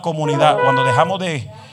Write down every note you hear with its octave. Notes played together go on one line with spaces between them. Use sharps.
A#4
E4
C#4
G#3
B4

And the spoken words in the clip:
comunidad, cuando dejamos de